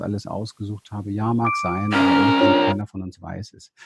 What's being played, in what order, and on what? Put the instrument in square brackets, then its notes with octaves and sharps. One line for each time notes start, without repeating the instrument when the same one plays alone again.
[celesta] D6 D7
[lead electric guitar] C2 A#4 [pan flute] C#4
[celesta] D4 F4 C#5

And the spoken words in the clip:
alles ausgesucht habe. Ja, mag sein, aber ehrlich gesagt, keiner von uns weiß es.